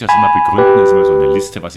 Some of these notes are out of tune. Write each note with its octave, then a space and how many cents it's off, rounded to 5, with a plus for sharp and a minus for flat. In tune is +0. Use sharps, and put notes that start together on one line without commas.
G#5 +0 B5 +0
G4 -5 B4 +0